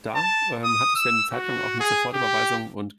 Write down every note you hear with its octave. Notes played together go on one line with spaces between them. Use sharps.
A5
D#6
E6
F#4
G#4
G4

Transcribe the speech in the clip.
da. Ähm, hat es ja eine Zeit lang auch mit Sofortüberweisung und